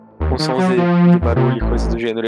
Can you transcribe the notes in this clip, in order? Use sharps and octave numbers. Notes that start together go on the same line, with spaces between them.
D#2
D#3
F#3
F3
E2
C3
A1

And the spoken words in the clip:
com sons de, de barulho e coisas do gênero.